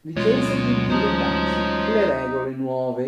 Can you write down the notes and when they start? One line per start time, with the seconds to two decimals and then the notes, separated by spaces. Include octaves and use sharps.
0.17 D2 B2 F#3 G#3 C#4 F4 C#5
0.90 D#4 C5 A5